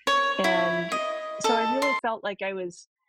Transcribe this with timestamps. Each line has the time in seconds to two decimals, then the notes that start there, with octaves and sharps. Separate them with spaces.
0.07 C#5
0.44 E4
0.92 D#5
1.44 A4
1.82 C6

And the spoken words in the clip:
And so I really felt like I was